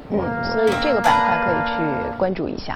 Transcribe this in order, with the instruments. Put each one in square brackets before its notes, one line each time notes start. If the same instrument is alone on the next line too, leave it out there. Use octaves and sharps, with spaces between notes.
[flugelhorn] A#3
[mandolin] C4 E5
D4 B4 A#5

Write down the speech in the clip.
嗯，所以这个板块可以去关注一下。